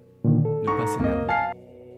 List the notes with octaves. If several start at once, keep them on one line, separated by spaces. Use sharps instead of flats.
A#2 D3 D#3
A4
G#2 A#5 C#6
C#2 F#2 A#3 C4 D#5
F5 G#5 A5 F6 C7